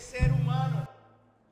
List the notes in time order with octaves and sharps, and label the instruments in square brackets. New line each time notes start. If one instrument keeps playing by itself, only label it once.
[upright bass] C3 D#3